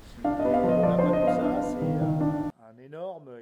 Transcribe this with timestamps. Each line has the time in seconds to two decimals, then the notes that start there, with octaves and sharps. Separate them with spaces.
0.24 D4 F5
0.39 D#5
0.45 B3
0.54 F5
0.64 F3
0.69 D#5
0.83 F3 D5
0.99 D4 C5
1.13 D#5
1.23 B3 F5
1.42 D4
1.62 B3
1.81 D#3
2.01 D#3
2.21 D4